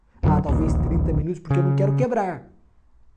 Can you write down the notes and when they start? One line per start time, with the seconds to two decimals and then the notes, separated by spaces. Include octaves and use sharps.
0.23 A1 F#2 D3 F#3
0.46 D1 A#1 D#2
1.50 C#3